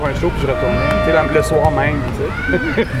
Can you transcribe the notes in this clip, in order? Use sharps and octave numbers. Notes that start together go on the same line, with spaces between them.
A#1
A4 D#5 F5 D6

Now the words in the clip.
voir un show, puis je retournais. Tu sais, le, soir même, tu sais.